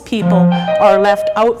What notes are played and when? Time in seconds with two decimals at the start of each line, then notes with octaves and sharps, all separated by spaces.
0.22 F3
0.52 G5
0.68 D#5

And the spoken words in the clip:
people are left out